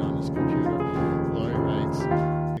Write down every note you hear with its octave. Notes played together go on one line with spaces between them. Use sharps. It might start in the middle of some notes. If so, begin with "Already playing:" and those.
Already playing: F1 D#2 C#3 F3
F1 D#2 C#3 F3 D#4
D#4
F4
G#4
F1 D#2 C#3 F3
F1 D#2 C#3 F3
G4
D#2 D#3 F4